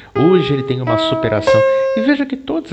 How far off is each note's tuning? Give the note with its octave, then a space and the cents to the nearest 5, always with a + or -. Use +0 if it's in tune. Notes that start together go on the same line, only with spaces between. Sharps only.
G#4 -35
E4 -40
C5 +35